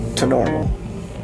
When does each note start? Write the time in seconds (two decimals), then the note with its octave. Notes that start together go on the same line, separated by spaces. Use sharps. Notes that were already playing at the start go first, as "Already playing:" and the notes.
Already playing: A#2
0.19 F#2
0.46 D#3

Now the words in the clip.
to normal.